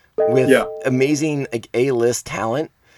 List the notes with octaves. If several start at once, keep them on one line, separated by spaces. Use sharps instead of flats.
A4 D#5 G5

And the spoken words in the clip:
with Yeah. amazing like A list talent